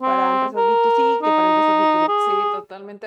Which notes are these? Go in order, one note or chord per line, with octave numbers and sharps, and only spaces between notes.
C4
A#4
D#4
G#4